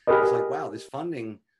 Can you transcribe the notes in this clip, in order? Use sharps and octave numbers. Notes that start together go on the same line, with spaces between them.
G4 G#4 A#4 B4 D#5